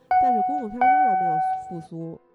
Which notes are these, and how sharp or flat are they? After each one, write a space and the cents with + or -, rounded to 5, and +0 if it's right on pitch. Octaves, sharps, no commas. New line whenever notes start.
F#5 +0
F#5 +30